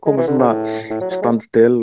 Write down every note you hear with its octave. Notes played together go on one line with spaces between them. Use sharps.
G#3
E3
D3
C#3
A2
A2
F#3
F#3
G#3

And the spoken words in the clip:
koma svona standstill